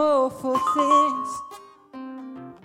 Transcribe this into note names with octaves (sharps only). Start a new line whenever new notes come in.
C6
D#6
C6
C#6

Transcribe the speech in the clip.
awful things.